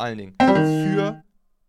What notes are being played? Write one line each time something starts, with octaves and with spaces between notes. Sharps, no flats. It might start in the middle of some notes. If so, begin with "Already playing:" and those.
C4
G3
D#3